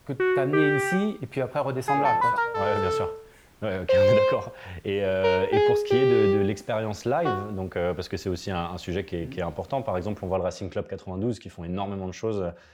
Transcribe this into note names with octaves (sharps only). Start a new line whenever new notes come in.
F#4
G4
G#4
A4
B4
A#4
A4
C5
A#4
G4
G#4
G4
F#4